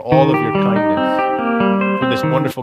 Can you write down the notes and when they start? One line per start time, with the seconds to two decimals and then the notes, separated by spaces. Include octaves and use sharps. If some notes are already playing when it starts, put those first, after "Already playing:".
0.12 D#3
0.34 G4
0.55 G3
0.76 D#4
0.97 C4
1.19 G4
1.39 A#3
1.60 G3
1.81 C5
2.02 C4
2.23 D#3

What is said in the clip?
all of your kindness, for this wonderful